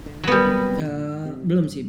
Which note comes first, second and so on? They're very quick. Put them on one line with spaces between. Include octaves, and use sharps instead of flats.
F#3 B3 G3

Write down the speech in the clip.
Eh, belum sih.